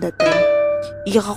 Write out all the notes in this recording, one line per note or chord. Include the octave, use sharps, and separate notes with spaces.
D#5
E4
D5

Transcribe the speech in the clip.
that time. Iyak